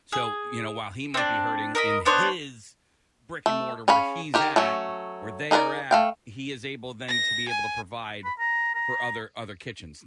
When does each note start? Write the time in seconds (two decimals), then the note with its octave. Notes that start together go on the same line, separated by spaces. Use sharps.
0.12 G#4
1.14 C4 D4
1.75 A#4 D#5 B5
2.05 B3 D4 C5 C#5
3.46 A3
3.88 C#4 G#4 C#5 F5 B5
4.34 D#3 G4 A#4
4.56 F#3 A3 C#4
5.51 D#4 G#4 A#4 B4 D5
5.91 A3 F5 G5
7.08 A#6
7.49 G#5
8.25 B5
8.39 A#5
8.75 A#5